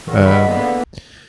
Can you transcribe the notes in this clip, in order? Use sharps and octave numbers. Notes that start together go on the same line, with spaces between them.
C#2 A#2 D3 D#3
C#2 D#5 F#5 B5
D3 E3 A#3 B3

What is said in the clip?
Um,